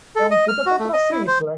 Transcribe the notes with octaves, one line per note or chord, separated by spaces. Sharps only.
A4
D#5
F6
F#4
A3
D#5
E4
C5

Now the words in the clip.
é um puta contrassenso, né?